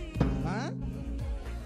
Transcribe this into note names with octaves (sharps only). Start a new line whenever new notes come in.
C3 F#3 G#3 A3